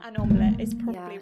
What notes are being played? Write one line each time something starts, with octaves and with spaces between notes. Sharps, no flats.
A#3
G#3
A#3